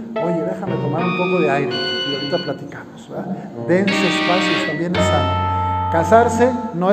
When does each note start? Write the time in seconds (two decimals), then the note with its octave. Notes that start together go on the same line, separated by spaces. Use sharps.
0.16 A4 E5
0.67 C3 F#3 A#4
0.98 A#3 F#4 D6 D#6
1.68 C5 F#6
3.55 A#2
3.89 G3 C#4 D#4 G4
4.95 F#2 A4 D#5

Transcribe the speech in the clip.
Oye, déjame tomar un poco de aire y ahorita platicamos. Dense espacios, también es sano. Casarse no